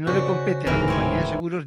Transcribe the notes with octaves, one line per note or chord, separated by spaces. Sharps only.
C#3 F#4 C5 D5
D1 G#2 E3 A#3 A#4
C4 C#5 G#5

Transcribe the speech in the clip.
no le compete a la compañía de seguros